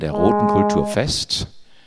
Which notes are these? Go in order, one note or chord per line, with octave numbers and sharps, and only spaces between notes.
G#3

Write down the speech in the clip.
der roten Kultur fest